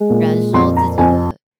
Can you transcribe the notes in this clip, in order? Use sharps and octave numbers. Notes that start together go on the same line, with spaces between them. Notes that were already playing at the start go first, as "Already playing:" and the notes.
Already playing: G#3
A#2
F2 C6
A#5
F2 G#5